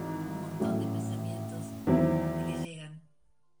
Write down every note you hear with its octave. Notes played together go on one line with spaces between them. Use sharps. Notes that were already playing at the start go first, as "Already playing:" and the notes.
Already playing: G#1 G#2 E3
A1 A2 F#3 A3
E2 D#3 F#3 C4 E4